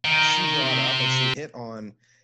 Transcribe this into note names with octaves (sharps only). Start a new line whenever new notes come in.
D#3
C3